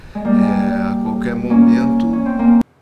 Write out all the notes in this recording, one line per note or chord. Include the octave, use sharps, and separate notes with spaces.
G#3
G3 A#3
A#3 C#4
C#4
C4
A#3